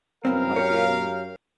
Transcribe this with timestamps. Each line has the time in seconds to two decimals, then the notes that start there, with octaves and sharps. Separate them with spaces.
0.25 C2 F#2 B3 C4 A#4 F5
0.56 G4 C#5